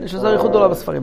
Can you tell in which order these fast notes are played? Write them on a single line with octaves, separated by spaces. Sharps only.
B2 G#2 F3